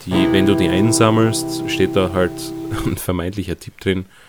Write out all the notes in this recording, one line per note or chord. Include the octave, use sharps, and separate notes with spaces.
C3 E3 G#3 E4